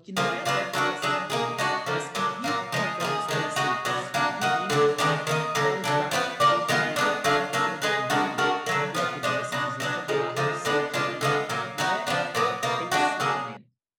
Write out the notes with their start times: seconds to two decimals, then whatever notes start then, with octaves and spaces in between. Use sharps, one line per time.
0.17 F3 A#3 F4 G#4
0.45 F#3 B3 D4 F4
0.73 F#3 D4 F#4 A#4
1.02 F#3 D4 G#4
1.30 A#3 D#4 G#4
1.58 G#3 D4 F#4
1.86 D3 F3 A#3
2.15 A#2 F#3 D4
2.44 A#2 F#3 A#3
2.72 F3 G#3 D#4
3.00 F3 A#3 D#4 G#4
3.28 D#3 G#3 D4
3.56 G#3 D#4 F#4
3.85 B2 F#3 D4
4.14 F#3 A#3 D4
4.41 A#3 D#4 F#4
4.70 D3 F#3 D4
4.98 D#3 G#3 B3 D4
5.27 D#3 A#3 D#4
5.55 D3 F#3 A#3
5.84 D3 F#3 D4
6.11 F3 B3 F4 B4
6.40 A#3 D4 F4 A#4
6.68 D#3 G#3 B3 F4
6.96 G#3 B3 D4
7.24 D3 F#3 D4 F4
7.53 F#3 A#3 D4
7.82 G#3 D#4 G#4 B4
8.10 G#3 D4 F#4 A#4
8.38 G#3 D4 F#4 A#4
8.66 D3 F#3 A#3
8.95 F3 B3 F4
9.23 F3 G#3 D4
9.52 B2 F#3 D4
9.80 B2 F#3 D4
10.08 D3 F3 G#3 D#4
10.37 D3 F3 G#3 D#4
10.65 D3 G#3 B3 D4
10.94 B2 G#3 D4 F4
11.21 D3 G#3 B3 F4
11.49 A#2 F#3 A#3
11.78 F#3 B3 D#4 F#4
12.07 F3 B3 D4
12.35 A#2 F#3 B3
12.63 B2 A#3 D#4
12.92 G#3 D4 F#4
13.20 F#3 A#3 D4 G#4